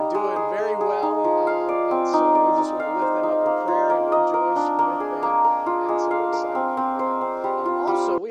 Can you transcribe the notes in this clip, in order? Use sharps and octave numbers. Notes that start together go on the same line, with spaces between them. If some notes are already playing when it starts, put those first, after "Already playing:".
Already playing: G3 A#3 D#4
G#3
G#4
G#3
G#4
D#4
F3
F5
D5
C4
D#4
D5
D#4
F5
C5
D#4
A#3
F4
A#3
D#5
A#4
D4
A#3
G#4
A#3
A#4
F4
G#3
F5
A#4
C4
C4
C5
C4
G3
F4
G3